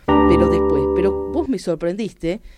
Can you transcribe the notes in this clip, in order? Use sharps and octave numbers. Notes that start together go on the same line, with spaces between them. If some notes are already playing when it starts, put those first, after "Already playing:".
D2 D4 G4 B4 A#5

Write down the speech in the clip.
pero mm. después, pero vos me sorprendiste